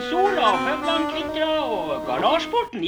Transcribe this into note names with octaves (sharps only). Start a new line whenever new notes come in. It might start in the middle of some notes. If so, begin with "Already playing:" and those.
Already playing: B3
D#3
B3
B2 C4
D4
B2 D#4
D4
D#4
F2
D3 F3
F2 D#4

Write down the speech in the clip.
sola, og fuglene kvitrer, og garasjeporten